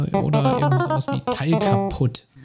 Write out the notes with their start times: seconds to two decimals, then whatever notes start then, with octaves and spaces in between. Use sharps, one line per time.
0.14 G3
0.33 A3
0.45 C4
0.53 B3
0.62 D4
0.72 F#4
0.80 F4
0.90 D#4
1.08 C#4
1.27 B3
1.53 A3
1.61 G#3
1.66 G3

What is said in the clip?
oder irgendwie sowas wie teilkaputt.